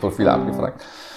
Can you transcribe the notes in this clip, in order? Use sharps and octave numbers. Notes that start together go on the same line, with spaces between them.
C3 G3 C#4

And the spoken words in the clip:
Profil abgefragt.